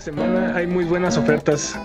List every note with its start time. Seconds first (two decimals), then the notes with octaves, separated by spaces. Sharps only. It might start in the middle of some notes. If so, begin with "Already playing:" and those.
0.17 F#3 A#3 D#4
1.07 F#3 A#3 D#4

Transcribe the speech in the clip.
semana hay muy buenas ofertas.